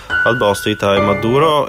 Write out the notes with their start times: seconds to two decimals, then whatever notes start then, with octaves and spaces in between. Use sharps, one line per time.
0.10 F6 F#6
0.96 C#2 D5 D6 C7